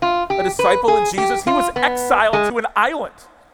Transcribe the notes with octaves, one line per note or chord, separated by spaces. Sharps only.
F4
G4
B4
G#4
G4
F4
B3
G#3